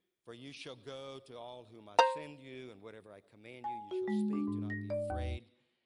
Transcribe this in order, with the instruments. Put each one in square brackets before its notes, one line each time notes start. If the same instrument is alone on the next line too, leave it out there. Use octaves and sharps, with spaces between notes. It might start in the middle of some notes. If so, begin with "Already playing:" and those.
[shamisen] C5 A#5
[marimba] G#5
F#4
G#3
D4
G#2
A#6
D5
D#2